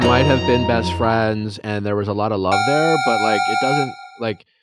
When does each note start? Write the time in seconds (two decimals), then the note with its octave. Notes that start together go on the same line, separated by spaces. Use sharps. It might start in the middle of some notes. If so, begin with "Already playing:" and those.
0.02 F2 F#3 E4 B4 D#5 A#5
2.52 F#5 G5 F6